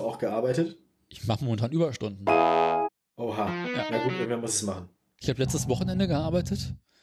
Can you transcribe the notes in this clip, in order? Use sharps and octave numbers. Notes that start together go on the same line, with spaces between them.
E2 E4 G#4 F5 D#7
F3
B3
D#4
D4
F#3
F1 B1 G#2 B2